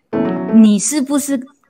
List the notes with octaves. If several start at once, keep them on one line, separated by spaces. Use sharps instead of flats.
E2 E3 A3 C#4 E4
F#3
F#3
A3